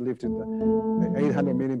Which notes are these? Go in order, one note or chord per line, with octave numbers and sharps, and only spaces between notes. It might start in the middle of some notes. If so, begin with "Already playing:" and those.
A3
A3
F#3
B4